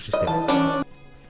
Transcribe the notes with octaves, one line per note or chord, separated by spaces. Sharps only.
D#5
E3 A5
C#4 D4 D5